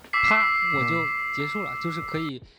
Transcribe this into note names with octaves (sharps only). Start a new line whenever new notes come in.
D6 E6 B6 C7